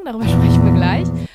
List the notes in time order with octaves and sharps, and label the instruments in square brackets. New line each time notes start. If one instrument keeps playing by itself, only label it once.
[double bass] A#1 E2